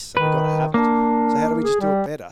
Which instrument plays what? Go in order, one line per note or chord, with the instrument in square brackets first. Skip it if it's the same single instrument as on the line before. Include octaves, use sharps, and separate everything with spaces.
[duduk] D#3 [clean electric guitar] B4
[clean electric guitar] A#3 [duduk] D4
[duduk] G#4
G3